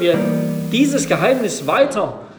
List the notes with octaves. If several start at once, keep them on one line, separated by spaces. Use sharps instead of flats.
E3 G3 A#3 B3 D#4 D5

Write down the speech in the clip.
wir dieses Geheimnis weiter